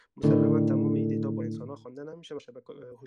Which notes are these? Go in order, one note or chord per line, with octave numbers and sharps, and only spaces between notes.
A2 D3 D#3